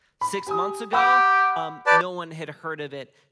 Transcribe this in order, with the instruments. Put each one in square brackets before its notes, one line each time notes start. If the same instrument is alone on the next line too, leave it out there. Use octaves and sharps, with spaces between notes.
[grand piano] B5
G4 G#5 D#6
[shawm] G4 [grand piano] F#5 B5 E6
[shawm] G4 [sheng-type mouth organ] B4 D5 A5